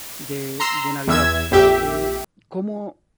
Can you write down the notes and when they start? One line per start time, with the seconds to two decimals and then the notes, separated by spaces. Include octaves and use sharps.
0.60 A#5 C6 E6
1.08 E2 E5 E6 G#6
1.51 A#1 F2 G4 E5